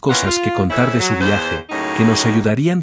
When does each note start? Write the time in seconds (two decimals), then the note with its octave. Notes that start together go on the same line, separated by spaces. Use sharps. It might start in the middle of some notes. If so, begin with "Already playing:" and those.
0.10 E3 B3 C#4 F4 A#4 F#5
0.26 F4
0.70 E3 F3 E4 A4 C5 C#5
0.99 F#3
1.20 E2 C5
1.70 A2 C#3 F#3 A#3 D#4